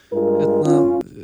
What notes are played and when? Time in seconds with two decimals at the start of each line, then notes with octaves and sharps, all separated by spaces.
0.12 G2 G#3 F4 A#4
0.65 C#4 F4